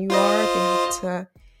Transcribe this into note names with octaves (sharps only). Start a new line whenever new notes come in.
F4 C5 D#5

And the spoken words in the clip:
you are, they have to